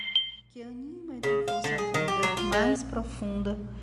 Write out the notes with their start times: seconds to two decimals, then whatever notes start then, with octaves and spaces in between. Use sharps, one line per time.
1.23 C#3
1.48 F5
1.64 D3
1.78 G#4
1.94 D#3
2.08 G4
2.23 F#3
2.37 F4
2.52 G#3